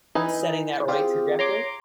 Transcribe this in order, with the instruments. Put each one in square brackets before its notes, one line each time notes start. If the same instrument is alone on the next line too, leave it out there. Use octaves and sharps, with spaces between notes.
[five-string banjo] E3 B4 G#5 [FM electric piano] D#4
[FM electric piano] C4 F4 G4 [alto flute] G#4
[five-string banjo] C#5 [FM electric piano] A#5 C6 D6